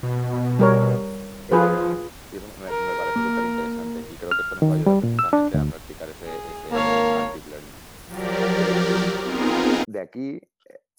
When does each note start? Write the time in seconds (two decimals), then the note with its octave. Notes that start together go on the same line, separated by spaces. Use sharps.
0.03 B2
0.59 G3 A#4 C#5
1.52 F3 F4 G#4 B4
2.69 A#4
3.16 A#3
4.31 F6
4.62 D#3
4.86 G3
5.03 A#2
5.19 E6
5.33 D4
5.54 D2
6.26 G#4
6.71 G#1 A#3 A#4 C#5 F5 A5
8.08 F3 F#3 G4 A#4 D5
9.22 B3 C4 D#4 F4 G#4 A#4